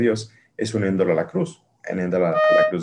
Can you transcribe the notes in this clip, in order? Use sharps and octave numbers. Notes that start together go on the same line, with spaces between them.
D#5